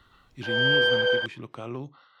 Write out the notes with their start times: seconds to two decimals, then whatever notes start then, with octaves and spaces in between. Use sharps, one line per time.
0.48 B4 G6
0.90 B4